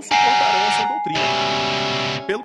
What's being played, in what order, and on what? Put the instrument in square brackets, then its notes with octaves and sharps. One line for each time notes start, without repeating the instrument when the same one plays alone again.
[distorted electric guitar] G3 D#4 [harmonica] F#5 A#5 [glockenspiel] G#5 C7
[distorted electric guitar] C#2 B2 [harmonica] G3 C#4 E5